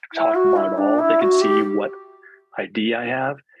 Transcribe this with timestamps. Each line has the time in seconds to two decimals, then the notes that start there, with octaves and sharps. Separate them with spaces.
0.13 E4
0.35 F#4
0.56 E4
0.77 D4
0.99 E4
1.21 F#4
1.41 G4